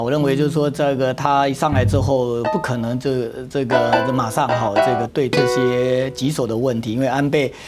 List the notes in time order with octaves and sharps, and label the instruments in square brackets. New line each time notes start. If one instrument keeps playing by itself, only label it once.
[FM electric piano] E3
[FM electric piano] A1 [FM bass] G2
[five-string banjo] D#5 A5
D4 B4 E5 F#5
C4 E4 B4 A5
G3 G#3 D#5
G3 F#4 E5 F#5
[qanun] F#4 B4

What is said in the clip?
我认为就是说，这个他一上来之后，不可能这这个马上哈，这个对这些棘手的问题，因为安倍